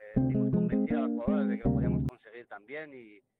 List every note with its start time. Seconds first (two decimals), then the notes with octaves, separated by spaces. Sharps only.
0.16 D2 C3 G#3 C4
0.34 G#3 C4
0.53 F3 G#3
0.72 G#3 C4
0.90 A#3 D4
1.27 G#3 C4
1.65 D2 C3 G3 A#3
1.83 F3 G#3